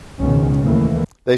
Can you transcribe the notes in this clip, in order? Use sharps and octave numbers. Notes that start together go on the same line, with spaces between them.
G#1 C#2 G#2 B2 D#3 C#4
D#2 E3 A3 A#3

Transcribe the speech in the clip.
They